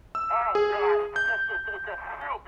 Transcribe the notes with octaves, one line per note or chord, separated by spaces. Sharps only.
E6
G#4
G6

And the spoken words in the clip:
Oh, God. It's just, it's, it's a soup.